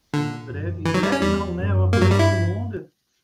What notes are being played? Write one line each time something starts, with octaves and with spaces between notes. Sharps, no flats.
A#2 D3
F#2
E3
F#3
G3
C#4
E2 G3
F#2
G2 A#3
F#3
G3
E4